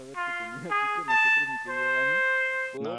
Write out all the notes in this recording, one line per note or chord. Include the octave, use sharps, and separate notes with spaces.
F4
G#4
A5
C5